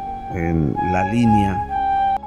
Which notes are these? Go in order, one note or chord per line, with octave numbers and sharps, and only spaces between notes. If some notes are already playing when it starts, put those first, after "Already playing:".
Already playing: G5
G#5
G#5
G5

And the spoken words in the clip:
en la línea